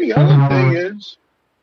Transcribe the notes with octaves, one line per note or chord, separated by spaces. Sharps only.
D3
D3
C#3
C#3
C3